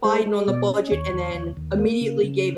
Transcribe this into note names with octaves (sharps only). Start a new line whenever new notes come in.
G#3 C5
G#3
B2 D5
C#4
D#2 C#5
D#2
D#2
D#2
A#3
C#3
C#3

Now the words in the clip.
Biden on the budget and then immediately gave